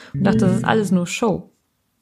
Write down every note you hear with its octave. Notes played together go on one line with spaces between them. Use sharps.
C#3
A3
B2
E3